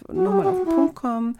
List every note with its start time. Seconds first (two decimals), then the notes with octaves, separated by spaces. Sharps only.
0.15 F#4
0.25 G#4
0.31 G4
0.43 G4
0.48 F#4
0.65 E4